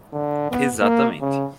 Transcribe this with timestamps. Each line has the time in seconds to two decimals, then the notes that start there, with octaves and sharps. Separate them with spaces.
0.13 D3
0.51 B3
0.82 A#3
1.21 C#3